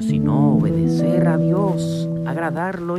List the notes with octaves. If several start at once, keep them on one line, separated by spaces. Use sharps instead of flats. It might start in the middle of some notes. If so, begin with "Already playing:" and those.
Already playing: A3
D3
D4
A3
E3
E3
B3
D5
E3
E3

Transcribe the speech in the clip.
sino obedecer a Dios, agradarlo